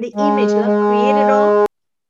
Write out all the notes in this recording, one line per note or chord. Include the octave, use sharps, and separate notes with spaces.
G#3
G#3